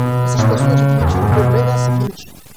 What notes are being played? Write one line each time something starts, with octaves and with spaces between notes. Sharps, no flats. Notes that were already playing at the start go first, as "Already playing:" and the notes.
Already playing: B2
A2
B2
C#3
E2
F#2
G#2
B2